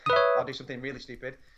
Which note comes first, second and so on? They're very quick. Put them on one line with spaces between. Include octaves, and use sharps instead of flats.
D#6 B4 E5 C#5